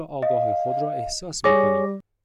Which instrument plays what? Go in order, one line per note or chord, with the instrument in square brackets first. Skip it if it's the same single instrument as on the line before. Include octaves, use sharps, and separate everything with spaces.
[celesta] D#5 [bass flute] F5
[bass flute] G3 [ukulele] G#4 C#5 [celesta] D6 A#6